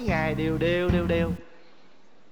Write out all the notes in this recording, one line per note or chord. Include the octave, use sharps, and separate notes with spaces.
C2
A1 F2 B2 F#3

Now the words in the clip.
ngày đều đều đều đều.